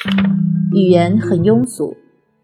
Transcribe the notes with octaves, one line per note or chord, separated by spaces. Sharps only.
G3
E3
E3
G3
F4
A2
F3
F4
C3